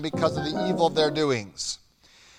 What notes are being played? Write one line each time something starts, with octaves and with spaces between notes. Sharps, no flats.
G2 A#2 F3 C4 F#4
D#2 F4 G5
G3 G#3 C4 D#4 E5 F#5
F#3 A#3
C4 D4 D#4 F4